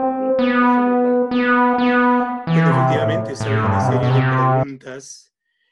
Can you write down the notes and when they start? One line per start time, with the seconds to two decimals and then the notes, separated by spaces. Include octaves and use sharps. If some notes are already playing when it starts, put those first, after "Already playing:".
Already playing: C4
0.39 B3
1.31 B3
1.78 B3
2.47 E3
2.71 C3
2.94 A2
3.40 A2
3.64 G2
3.82 C3
3.87 B2
4.03 B2
4.10 C3